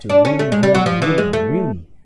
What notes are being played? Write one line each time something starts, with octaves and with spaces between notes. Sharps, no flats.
D4
C#4
A3
G#3
G3
F#3
F3
E3
G#3
A3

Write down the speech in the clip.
to really, really, really, really